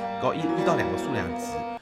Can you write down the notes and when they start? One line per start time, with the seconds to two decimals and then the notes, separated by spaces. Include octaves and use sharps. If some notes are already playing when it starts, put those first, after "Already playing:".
Already playing: G3 A#3
0.40 E3
0.49 F#3
0.58 G3
0.67 A#3
0.77 B3
0.90 A#3
1.03 A#3
1.16 B3
1.30 A#3
1.42 B3
1.52 A#3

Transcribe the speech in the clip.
高一一到两个数量级，